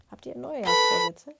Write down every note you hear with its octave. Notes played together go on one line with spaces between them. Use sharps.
A4 B4 B5